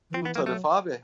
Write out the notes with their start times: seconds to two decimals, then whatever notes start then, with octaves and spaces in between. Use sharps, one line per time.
0.10 E3
0.14 F3 C4
0.25 E3 B3
0.36 F#3 A#3
0.46 F#3 A3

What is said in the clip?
tarafı abi.